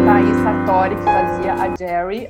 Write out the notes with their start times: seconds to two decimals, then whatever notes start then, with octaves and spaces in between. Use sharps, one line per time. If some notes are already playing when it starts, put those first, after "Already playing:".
Already playing: G2 F3 C4
1.07 G#5